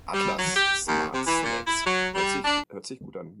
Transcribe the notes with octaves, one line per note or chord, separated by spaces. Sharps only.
G3
F#3
G4
D#2
C3
E3
A#2
E4
F#3
G3
D4